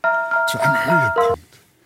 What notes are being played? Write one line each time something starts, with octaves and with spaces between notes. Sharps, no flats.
E5 A#5 F6
E5 A#5 F6
E5 A#5 F6
E5 A#5 F6
A#4 F5 C6 E6